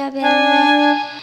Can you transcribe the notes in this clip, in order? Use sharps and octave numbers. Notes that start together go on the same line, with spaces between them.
D4 G#5